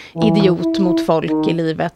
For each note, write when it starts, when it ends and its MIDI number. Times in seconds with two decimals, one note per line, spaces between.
0.16 0.50 52
0.61 1.00 64
1.26 1.49 51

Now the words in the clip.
idiot mot folk i livet.